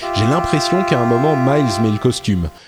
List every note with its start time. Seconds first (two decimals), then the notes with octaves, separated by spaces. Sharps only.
0.02 F4 G4 E5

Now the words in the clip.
J'ai l'impression qu'à un moment Miles met le costume.